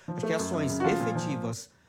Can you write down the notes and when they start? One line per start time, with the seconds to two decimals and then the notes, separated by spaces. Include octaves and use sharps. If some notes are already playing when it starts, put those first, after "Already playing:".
0.08 F3
0.23 A3
0.39 F#2
0.53 F#2
0.69 C#3
0.80 F#4
0.84 F3 F4
1.00 A#2
1.15 F3
1.30 A#2